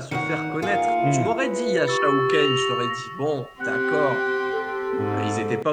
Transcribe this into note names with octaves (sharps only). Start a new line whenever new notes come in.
D#3 C#5 F#5 C#7
A#3 F4 G#4 F5
E4
B4
G4 C#6 E6 A6
A#6 F7
C4 G4 F#5
A4
G#2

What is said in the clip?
se faire connaître. Tu Mm. m'aurais dit, il y a Shao Kahn, je t'aurais dit, bon, d'accord. Euh, Ils n'étaient pas